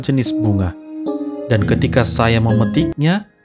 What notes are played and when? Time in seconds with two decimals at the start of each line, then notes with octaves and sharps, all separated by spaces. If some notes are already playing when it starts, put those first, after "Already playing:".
0.26 D#4
1.06 C#4 D4 G#4 D5
1.60 E2 A2 C3 E3 A#3 B3
2.48 G2 G#3 C4 C5 G#6
2.78 C#2 D3 E4